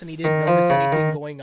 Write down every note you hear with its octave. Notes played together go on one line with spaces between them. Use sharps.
D#3
F3
C#3
D#3